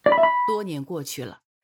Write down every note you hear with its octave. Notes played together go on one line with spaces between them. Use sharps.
D5
B5
E5
B5